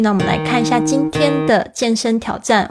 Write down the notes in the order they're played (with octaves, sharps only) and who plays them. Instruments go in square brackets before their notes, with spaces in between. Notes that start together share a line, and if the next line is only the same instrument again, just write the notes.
[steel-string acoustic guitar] D#3
D#3